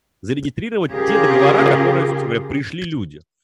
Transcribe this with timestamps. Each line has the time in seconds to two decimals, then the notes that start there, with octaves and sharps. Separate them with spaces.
0.91 C#3 F4 G4 G#4 A#4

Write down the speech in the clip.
зарегистрировать те договора, которые, собственно говоря, пришли люди.